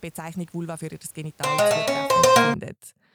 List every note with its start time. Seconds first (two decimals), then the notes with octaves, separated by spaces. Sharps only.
1.43 C4
1.58 G#3
1.71 A3
1.88 C#4
2.10 C5
2.23 C5
2.36 A#3